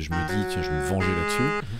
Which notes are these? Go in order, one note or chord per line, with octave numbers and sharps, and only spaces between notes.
D#3
F#3
G#3